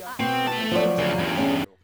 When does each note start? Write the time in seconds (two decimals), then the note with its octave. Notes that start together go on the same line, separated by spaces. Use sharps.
0.20 B2 C4
0.47 A3 A5
0.71 F3 F#3 D5
0.98 D2 C#3
1.19 E2 G2
1.37 C#4 D4 G#4